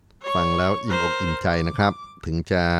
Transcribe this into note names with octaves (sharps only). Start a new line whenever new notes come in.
C#5 C#6
A#4 C5
D6